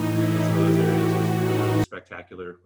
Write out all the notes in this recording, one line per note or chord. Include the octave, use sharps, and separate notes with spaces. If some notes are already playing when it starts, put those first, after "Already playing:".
Already playing: A2 E3 D#4
E4
A2 E3 G4
F#4
A2 E3 F#4
D#4